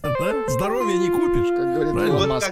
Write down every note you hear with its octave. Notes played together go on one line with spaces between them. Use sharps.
D5
C5
A4
C5
G4
F4
G4
A4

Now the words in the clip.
да? Здоровье не купишь. Как говорит Вот Маск.